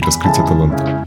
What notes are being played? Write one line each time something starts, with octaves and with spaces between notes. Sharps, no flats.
E2 B5
C#3 G#3 C#4 E4 A5
E2
C#3 G#3 C#4 E4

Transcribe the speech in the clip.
раскрытие таланта.